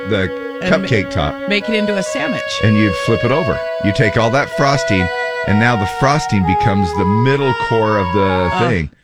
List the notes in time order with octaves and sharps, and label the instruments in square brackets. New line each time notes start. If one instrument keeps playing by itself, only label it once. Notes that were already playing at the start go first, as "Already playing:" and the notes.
Already playing: [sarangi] C#4 [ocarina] B4
[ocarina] A#4
B4
[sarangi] C#4 [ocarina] C#5
[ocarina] C#5
[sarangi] B4 [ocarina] D#5
[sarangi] C#5
[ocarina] B4
B4
D#5
E5
[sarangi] B4
[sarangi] B4 [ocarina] E5
[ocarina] F#5
F#5
E5
E5
[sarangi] A#4 [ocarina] F#5
[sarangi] G#4 [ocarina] G#5
[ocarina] B5
[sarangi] A#4 [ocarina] A#5
[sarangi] C#5 [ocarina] B5
[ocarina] G#5
A#5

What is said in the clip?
the And ma- cupcake top. Make it into a sandwich. and you flip it over. You take all that frosting, and now the frosting becomes the middle core of the Oh, thing.